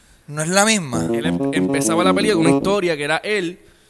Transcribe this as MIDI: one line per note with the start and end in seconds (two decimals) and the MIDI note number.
0.93 1.06 40
1.08 1.18 46
1.24 1.36 41
1.39 1.50 49
1.56 1.67 42
1.68 1.82 49
1.84 2.00 45
2.04 2.17 42
2.19 2.28 34
2.33 2.45 45
2.45 2.57 49
2.60 2.70 33